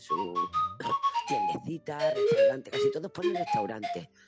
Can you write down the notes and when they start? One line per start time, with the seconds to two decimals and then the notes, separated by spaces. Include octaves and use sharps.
0.10 C#6
0.17 A#5
0.35 C#6
0.53 D#6
0.83 A#5
0.90 C#6
1.02 C#6
1.14 A#5
1.27 G#5
2.00 D#5
2.15 G#4
2.26 A#4
2.37 C#5
2.73 G#4
3.22 F4
3.35 F5
3.46 G#5
3.83 F5